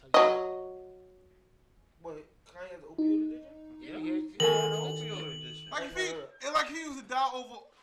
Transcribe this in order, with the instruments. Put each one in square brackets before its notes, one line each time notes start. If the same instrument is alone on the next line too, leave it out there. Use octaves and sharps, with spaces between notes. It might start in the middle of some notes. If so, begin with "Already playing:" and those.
[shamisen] F#3 D#5
[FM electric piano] D#4
[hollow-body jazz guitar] D#3 A4 G#5 [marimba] A#4 [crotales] F#7